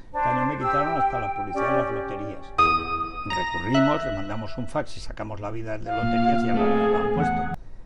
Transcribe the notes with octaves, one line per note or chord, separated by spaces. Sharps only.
D4 C5
G4 E6
G5
C#4 G4 D5
E2 D#6
A#5 A#6
E5 F#6
F5
A#2
A3 C4 G#4 A4
E2 F#5